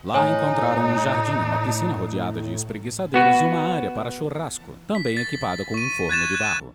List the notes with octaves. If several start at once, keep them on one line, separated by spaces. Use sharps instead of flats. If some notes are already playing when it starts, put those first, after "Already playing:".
A2 D#4 C#5 G#5
B3 F#4 B4
B6
A6
C#6 D#7
F#6 G#6 A6 E7
F#6 D#7